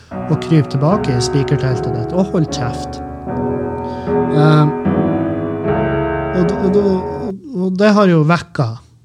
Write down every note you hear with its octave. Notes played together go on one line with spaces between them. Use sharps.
B1 B2
C#2 B2 F#4
D2 C#3 E3
E1 D2 D3 C#4
F#1 E2 B2 B3
E1 E2 B2 G#3
G#1 G#2 E3 B3
C#2 C#3 E3 A3
F#1 E2 C#3